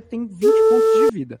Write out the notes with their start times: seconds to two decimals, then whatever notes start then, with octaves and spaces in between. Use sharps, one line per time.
0.42 G#4
0.48 A4